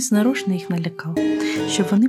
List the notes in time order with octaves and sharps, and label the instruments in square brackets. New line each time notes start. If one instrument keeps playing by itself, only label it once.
[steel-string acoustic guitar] G4
[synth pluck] D#4 [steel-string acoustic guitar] G#4 A#4
[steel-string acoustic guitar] D3 B4 A#5